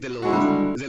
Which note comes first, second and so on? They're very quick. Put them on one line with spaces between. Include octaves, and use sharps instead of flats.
F#4 G#3 E4 D3 G3